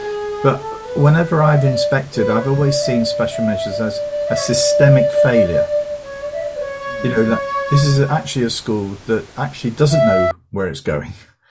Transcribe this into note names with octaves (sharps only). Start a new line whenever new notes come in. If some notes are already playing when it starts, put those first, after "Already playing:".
Already playing: G#4
A4
A4
B4
B4
D5
E5
D5
B4
C#5
D5
E5
D5
E5
D5
D5
D5
E5
C#5
D5
C#5
D5
E5
D5
B4
C#5
C#5
E5